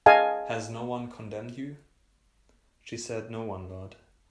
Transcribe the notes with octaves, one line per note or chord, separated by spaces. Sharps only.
G#4 D#5 F5 G#5 A5